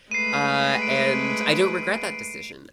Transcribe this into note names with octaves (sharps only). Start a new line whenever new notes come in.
G#3 A3 B4 C7 D#7
D7